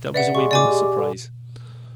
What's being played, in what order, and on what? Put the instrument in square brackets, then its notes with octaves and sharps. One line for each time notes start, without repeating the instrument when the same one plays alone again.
[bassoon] B4 [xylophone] D5 E5 F#5
[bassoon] G#3 [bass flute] G4 [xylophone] C#6
[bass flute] C#3 [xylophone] D5 G#5 D6
[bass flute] G4
[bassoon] D3